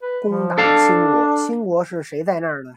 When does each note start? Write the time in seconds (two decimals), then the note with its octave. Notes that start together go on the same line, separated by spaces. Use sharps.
0.02 B4
0.27 F3
0.58 D4 A4 F5 A5